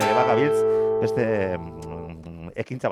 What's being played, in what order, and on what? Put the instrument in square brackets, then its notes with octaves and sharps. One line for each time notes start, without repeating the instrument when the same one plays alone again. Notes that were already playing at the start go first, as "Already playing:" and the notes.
[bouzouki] A2 G4 A4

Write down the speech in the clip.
ere bagabiltz, beste mm, ekintza